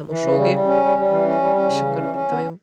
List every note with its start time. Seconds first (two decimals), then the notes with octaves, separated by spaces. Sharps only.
0.08 E3
0.23 C#3
0.37 G3
0.52 G3
0.67 C#4
0.82 G3
0.97 G3
1.10 E3
1.26 C#4
1.41 G3
1.56 C#4
1.70 C#3
1.85 E3
2.00 C#4
2.14 C#4
2.30 B3